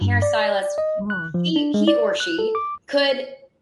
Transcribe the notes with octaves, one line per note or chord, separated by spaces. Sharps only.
G2
D5
D#5
F#6
F3
D4
G#3
D5
F#6
A4
D6